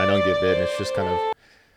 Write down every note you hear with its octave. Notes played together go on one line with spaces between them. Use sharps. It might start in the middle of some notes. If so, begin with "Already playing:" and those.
Already playing: D5
C5
A4